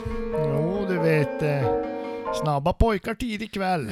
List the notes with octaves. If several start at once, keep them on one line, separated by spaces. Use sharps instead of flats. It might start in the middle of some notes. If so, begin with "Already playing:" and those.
Already playing: A3 A#3
A#3
A3 A#4 D#5 A#5
A#3
C4
A#3 A4 C#5 A5
C4
C4
A#3 D#4 A#4 C#5 F#5 A#5
A#3
A#3
C5 D#5 A5 C6